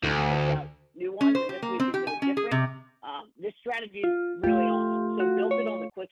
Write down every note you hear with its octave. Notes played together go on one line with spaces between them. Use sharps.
D2
C#4
C5
G4
A#3
C4
G4
G#5
C#4
G#4
C3
F4
A3 F4 G4
F#4
C#5